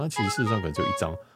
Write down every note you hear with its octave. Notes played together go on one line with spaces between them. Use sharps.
G#4 B5
E6
F#6
A#4 D#6
C#5 C#6